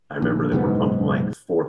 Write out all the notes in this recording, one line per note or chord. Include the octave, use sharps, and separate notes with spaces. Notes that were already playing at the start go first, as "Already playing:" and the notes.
A#1
F#1 B1 G#2 B3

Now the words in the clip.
I remember that we're pumping like four